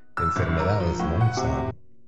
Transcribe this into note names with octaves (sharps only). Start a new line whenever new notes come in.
E6
G1
A#4
F3
A2
F#5
C3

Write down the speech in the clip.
enfermedades, ¿no? O sea,